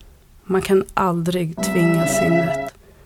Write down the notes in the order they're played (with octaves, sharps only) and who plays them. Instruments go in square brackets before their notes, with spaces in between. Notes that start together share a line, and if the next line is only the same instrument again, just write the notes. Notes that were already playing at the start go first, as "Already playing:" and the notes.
[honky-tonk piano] C2 [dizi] E5
[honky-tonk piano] C#3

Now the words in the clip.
Man kan aldrig tvinga sinnet